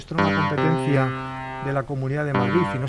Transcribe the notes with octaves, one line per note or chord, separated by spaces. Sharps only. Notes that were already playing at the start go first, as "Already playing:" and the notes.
G2
C3
G2